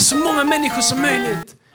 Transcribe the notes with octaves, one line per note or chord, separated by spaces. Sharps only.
D#5
G#4
A5
A#3
F3
G4
E3